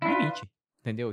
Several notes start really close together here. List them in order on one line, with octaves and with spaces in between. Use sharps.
E4 D4 F4 B4